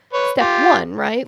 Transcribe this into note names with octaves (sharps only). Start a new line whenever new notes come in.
B4 C#5
F4 G4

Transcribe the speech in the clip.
step one, right?